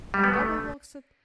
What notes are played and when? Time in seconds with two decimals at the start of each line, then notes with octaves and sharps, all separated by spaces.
0.14 G3
0.24 B3
0.34 A3